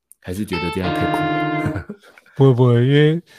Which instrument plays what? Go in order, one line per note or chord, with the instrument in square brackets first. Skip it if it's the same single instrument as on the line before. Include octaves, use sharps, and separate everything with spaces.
[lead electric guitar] A4
[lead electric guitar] D3 D#3 [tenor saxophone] F4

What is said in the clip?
还是觉得这样太苦了？不会不会，因为